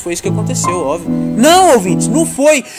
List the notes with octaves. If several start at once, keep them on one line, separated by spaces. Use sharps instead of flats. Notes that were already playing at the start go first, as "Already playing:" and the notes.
A2 E3
F#2 C6
E3 B3 D4
F#2
E3 B3 D4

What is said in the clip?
Foi isso que aconteceu, óbvio. Não, ouvintes, não foi!